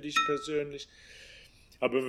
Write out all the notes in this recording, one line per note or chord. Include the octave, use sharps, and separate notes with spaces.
E6 A#6 D#7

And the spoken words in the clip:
dich persönlich. Aber